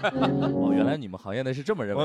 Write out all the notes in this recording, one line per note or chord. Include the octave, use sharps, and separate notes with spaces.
D#2 C#3 F#3 C4
G#2 F#3 A#3 C#4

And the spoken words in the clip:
哦，原来你们行业内是这么认为的。